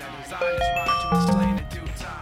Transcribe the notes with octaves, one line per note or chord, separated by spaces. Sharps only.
C5
F5
E7
D6
F3
G3